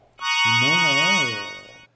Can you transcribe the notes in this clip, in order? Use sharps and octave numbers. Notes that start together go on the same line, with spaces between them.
A#5 C#6 D#6 F#6